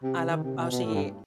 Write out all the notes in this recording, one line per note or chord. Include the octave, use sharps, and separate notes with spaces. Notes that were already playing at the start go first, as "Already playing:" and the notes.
C3
C3
D#3
C3
B2
B2
A2
G2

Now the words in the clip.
a la, o sigui,